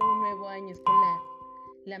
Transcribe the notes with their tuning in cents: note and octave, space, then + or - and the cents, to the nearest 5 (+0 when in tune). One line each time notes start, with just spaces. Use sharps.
C6 -25
C6 -30